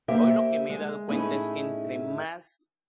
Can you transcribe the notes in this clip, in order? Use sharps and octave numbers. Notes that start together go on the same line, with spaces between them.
A#3 G4 C5 E5 G5
G#3
A2 C#4 D#4 E4 G#4